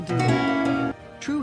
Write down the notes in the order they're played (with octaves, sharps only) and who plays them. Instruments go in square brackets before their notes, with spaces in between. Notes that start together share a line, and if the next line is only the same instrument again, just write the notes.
[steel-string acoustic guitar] B2
F#4
C#4 E4
A#3
B2 C#4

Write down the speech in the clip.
Dewey. True